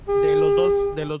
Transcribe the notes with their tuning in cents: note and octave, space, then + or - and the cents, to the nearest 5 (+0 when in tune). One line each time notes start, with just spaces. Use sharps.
G4 +45